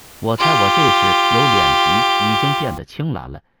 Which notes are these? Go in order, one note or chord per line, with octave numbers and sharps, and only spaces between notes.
F4 G4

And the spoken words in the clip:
我猜我这时有脸皮已经变得青蓝了，